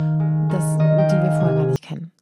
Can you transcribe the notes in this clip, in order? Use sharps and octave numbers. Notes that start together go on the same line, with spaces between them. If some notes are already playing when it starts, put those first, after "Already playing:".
Already playing: D#3 F5
G#3
D#3
D#3 D#5
G5
G#3 F5
C3 G#5